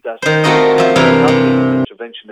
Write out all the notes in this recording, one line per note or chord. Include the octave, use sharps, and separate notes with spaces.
D#3 C5
A3 C4 F4 F#4 A#4 D#5
F3 E5
G2 C3 E3 A#4 F5
C3